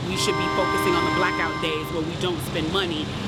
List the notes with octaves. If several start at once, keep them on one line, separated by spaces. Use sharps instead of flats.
D#4 G4 C6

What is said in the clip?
We should be focusing on the blackout days where we don't spend money.